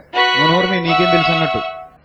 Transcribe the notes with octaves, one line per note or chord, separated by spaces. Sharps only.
F#4 B4 B5 C#6 F#6 B6
E5 F#5 C#6 E6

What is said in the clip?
నువ్వు నోరు మీ నీకేం తెలుసు అన్నట్టు.